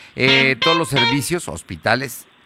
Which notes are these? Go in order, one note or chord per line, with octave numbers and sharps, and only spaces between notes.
A#3
C5
A#4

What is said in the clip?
eh, todos los servicios, hospitales,